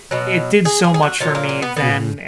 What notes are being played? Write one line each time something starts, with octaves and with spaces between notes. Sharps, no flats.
B2 F#3
G#4
G#4
G#4
F#4
A#2 F#3 F4
A#3
A#3
B3
B3